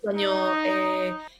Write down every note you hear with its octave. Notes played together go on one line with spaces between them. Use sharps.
D#4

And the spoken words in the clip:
Baina, e,